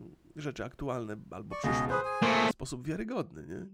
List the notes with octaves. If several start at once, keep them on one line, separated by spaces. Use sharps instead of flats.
D5 C#6
C#2 B2 G#4 D#5
G#4 B4 C5 D#6
G#4 G#5
A#2 A3 C5